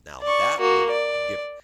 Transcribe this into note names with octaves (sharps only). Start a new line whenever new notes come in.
D5 C#6
A#3 F#4
D5